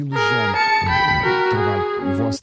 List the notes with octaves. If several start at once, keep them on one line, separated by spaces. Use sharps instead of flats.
G#4 A#4
A5 C#7
G5 B5
F#4 A#4
G#4
C#4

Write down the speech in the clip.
elogiando uh, o trabalho, o vosso